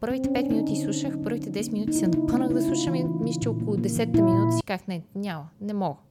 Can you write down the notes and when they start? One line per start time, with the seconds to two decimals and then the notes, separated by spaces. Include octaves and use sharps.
0.10 C4
0.24 C#4
0.37 D4
0.50 D3 D#4
0.69 D3
0.86 D3
1.05 F#3
1.22 D3
1.41 D3
1.59 A#3
1.78 A#3
1.88 D#4
1.95 C#3 E4
2.06 E4
2.14 C#3 D#4
2.32 A3 C#4
2.50 C#3 E4
2.69 C#3 F4
2.87 E3
3.05 E3
3.23 C#3
3.42 A#2
3.60 A#3
3.78 A#3
3.96 F3
4.14 A#2 E4
4.33 A#2